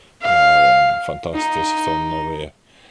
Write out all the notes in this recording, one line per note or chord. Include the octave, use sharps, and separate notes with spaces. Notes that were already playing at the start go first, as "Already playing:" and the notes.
F5
D#4